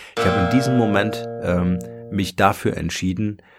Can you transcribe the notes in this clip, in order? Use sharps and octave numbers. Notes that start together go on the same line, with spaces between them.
A#2 E5 G5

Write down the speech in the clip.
Ich habe in diesem Moment ähm, mich dafür entschieden,